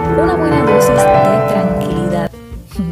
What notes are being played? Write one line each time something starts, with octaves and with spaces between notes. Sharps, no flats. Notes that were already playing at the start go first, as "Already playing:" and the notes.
Already playing: E2 A4
E3
E3
D3 A4
B4
G2
D5
D3
G5
D3 E5
D3
G2
D3
D3